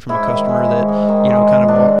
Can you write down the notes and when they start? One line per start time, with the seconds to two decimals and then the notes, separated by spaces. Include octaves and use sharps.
0.09 G#2 E4
0.29 D#3
0.49 G#3
0.69 G#2
0.88 G#2
1.08 D#3
1.28 G#3
1.48 G#2
1.68 G#2 D4